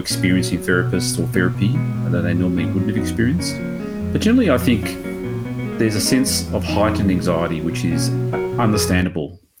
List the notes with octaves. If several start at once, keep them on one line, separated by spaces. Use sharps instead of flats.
A#2 A#3 C#4
F#3
F#3
B2
B2 B3
B2
B2 A#3
B2
G#3 B3
B2
G#2
F#3
G#2 A#3 C#4
F#3
F2 B3 D#4
F2
C#3 A#3 C#4
F3
G#3
F2
F2
F2
F#3
F#3 C#4 F4
F#3 A#3 C#4
A#2 B3
B2 B3
B3
G#3
A#3
G#3 B3
A#3 C#4
G#3 B3 D#4
F2 B3
F2
F2 B3 D#4
G#3
B2
F#3
F#3
B2
B2 A#3 C#4
F#3
F#3 F#4 A#4
B2
F2 G#4 B4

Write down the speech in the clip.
experiencing therapists or therapy that they normally wouldn't have experienced. But generally, I think there's a sense of heightened anxiety, which is understandable.